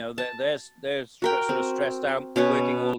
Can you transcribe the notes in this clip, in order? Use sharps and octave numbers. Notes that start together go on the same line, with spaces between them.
A5
F#4 A#4 G5
C4
B2 C#4 B4 C#5